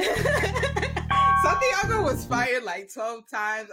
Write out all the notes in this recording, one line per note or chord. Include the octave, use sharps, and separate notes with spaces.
D#1
G5 C#6
E1 A#1 A#2
C3 G#3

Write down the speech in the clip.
Santiago was fired like twelve times.